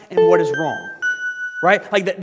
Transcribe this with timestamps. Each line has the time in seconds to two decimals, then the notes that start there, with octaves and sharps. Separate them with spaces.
0.17 A4
0.54 G6
1.02 F#6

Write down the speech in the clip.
and what is wrong right? Like that,